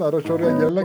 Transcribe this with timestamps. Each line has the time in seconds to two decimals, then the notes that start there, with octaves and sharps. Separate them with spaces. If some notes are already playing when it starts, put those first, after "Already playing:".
0.25 G#2
0.42 F#3 B3 D#4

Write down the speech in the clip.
Araç oraya gelene